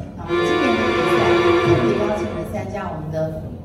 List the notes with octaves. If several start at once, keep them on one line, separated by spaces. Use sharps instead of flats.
F4 F#4 A4 B4 C#5 D6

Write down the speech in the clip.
啊。我们今年的比赛特别邀请了三家我们的